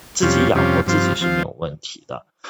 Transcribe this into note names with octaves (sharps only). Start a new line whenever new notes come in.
F2 C3 G3 C#4 F4
F2 C3 G3 C#4 F4
G2 F3 C4 F4
F3 C4 F4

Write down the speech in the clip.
自己养活自己是没有问题的，